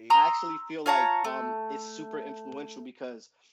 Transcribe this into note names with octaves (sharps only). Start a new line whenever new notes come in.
A#5 C6 D#6 E6
F4 C#5 A5 A#5
A3